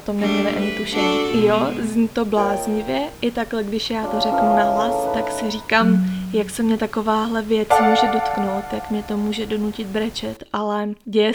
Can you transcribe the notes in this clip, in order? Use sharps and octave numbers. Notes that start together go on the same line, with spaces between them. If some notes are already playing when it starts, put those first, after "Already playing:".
G3 A3 D4
B4
D4 F#4 A4
B2 G#3
A#3 F4 A#4 C#5 D#5 G5
F#3 G#3 D4 F4
C#3 E3 F3 A#4
A3
D#4 B4
F#3
A4 D5 F5 F#5 A5